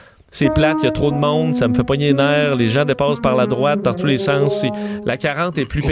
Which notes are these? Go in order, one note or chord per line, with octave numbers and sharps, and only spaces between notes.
D#4
B3
C#4
B3
A#3
A3
G#3
G3
F#3
F3
F#3
G3
G3
G3
G#3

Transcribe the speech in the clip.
C'est plate, il y a trop de monde, ça me fait pogner les nerfs, les gens dépassent par la droite, par tous les sens. C'est- La 40 est plus...